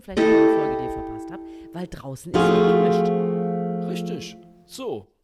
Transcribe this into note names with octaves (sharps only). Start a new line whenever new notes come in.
E4 G4 A4 D#5
F3 A3 C4 F4 F#4 G#4